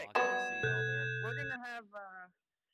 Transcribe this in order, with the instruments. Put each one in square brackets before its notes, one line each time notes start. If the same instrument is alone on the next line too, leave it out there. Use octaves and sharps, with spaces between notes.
[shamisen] F#3 G3 B3 [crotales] G#6 E7
[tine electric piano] B2 A4 [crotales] F#6 G6